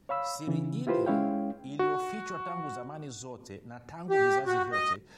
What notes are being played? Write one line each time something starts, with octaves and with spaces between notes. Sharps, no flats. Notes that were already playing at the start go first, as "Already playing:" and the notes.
C#5 F5 B5 E6
C#3 E3
E4 F4 G4 B4 C5
G#3 C#4 E4 C#5 F5 G5
F#4
G4
F#4
D#5